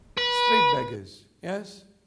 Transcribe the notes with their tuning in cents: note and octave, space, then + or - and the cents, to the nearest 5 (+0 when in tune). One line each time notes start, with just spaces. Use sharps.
B4 -25